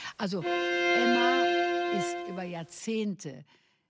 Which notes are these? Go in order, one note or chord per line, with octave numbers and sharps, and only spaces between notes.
F4 C5